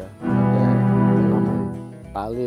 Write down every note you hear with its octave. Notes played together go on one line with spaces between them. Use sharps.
B2 E3 G3 B3